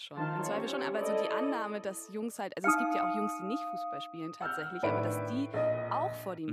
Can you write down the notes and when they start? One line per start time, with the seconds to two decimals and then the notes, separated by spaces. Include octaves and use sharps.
0.18 D#3 F3 F5 A5 C6
0.47 C4 C#4 G4 C#5
0.98 E4 A4 D5 D#5
2.64 D#4 F5 D#6 F6 C#7
4.41 F#5 E6 F6 G6
4.83 A2 D#3 D4 B4 E5 D7
5.54 A#1 D#5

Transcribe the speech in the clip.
schon. Im Zweifel schon. Aber so die Annahme, dass Jungs halt, also es gibt ja auch Jungs, die nicht Fußball spielen tatsächlich, aber dass die auch vor die mhm.